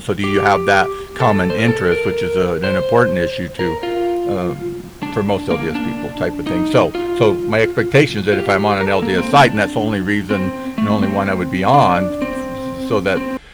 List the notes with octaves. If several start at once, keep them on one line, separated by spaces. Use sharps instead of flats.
G4
A4
C5
A#4
A4
A#4
C5
A#4
F4
D4
A#3
D4
D#4
F4
F4
G4
A#4
A4
A#3
C4
D4
C4
A3
C4
D4
C4
C4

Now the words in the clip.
So do you have that common interest, which is a, an important issue to um, for most LDS people type of thing. So so my expectation is that if I'm on an LDS site, and that's the only reason and only one I would be on, so that